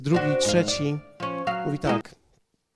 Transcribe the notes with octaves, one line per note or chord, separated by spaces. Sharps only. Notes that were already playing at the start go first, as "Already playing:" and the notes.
C4 D4 F#4
G#2 F5
D5
F3 C#4
F#3 F5
G#3 D#4 E4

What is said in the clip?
drugi i trzeci mówi tak.